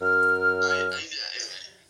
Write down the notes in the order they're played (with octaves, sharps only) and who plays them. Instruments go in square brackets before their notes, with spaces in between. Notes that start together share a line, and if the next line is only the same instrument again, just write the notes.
[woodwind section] F#2 F6